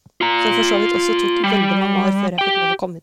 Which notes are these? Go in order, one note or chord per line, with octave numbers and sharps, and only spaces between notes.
F4 A#5
G3
G4 G5